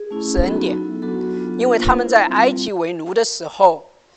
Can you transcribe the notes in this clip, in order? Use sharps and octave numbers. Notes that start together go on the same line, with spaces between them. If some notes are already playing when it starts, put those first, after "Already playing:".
Already playing: G#4
A3 C#4 E4
F#3 B3 D#4 F#4 A4
B3 E4
F#3 B3 D4 F#4 A4
F#3 B3 D4 F4
A#3 D4 F4 A#4
C5
B3 E4
G3 C4 F4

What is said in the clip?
是恩典，因为他们在埃及为奴的时候，